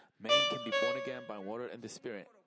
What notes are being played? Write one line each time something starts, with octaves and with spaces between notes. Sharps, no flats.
D5
C#5